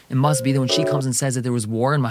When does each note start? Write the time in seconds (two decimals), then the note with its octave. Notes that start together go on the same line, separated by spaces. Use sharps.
0.24 C5
0.69 D4 F#4 A4 A#4 C#5 E5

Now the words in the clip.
It must be that when she comes and says that there was war and my